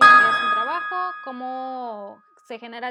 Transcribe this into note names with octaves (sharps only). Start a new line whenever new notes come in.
D#6 G#6